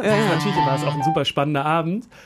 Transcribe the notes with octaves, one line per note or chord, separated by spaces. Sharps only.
D3 B5
A5
G5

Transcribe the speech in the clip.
Es Ja, ist. Natürlich war es auch ein super spannender Abend.